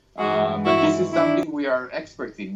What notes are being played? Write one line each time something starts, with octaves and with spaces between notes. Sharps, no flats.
G2 E3 G#3 F#4 G#4
E4 F#4
D#3 D4 E4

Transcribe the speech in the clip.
uh, but this is something we are experts in.